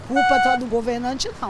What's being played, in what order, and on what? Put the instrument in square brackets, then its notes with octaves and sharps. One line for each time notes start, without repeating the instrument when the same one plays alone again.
[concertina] F#5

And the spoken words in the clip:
Culpa só do governante, não.